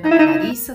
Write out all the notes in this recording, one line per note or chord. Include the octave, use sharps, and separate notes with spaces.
D#4
E4
D#4